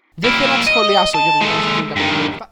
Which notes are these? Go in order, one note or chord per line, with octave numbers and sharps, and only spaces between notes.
A#3 E4
D#5
A5
G#3 A4
G2 D#3